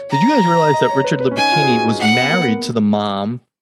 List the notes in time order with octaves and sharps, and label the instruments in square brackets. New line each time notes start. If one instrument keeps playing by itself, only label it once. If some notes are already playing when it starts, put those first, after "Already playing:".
Already playing: [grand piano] C#5
[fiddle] A#5
[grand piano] D#5
C#5
B4
B4
C#4
[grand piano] D#4 [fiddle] G#5
[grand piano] F4
G#4
F#4
D#4
[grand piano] D#4 [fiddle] F#5
[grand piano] B3
A#3
B3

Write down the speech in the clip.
Did you guys realize that Richard Libertini was married to the mom